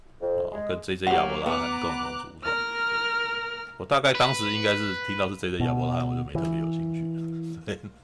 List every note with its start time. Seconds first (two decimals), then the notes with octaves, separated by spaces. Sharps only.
0.21 F2
0.53 G#3
1.07 F#3 A#3 G4 F5 F#5
1.46 B3 A#5 D6 F#6
2.44 A#4 F6
4.15 B4
5.60 B2
6.35 E3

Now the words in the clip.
啊，跟 J J 亚伯拉罕共同主创，对，我大概当时应该是听到是 J J 亚伯拉罕，我就没特别有兴趣。对，